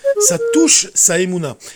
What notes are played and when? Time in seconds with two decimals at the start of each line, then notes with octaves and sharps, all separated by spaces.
0.04 C#5
0.16 G#4
0.27 C5
0.38 A#4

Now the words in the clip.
ça touche sa Emouna.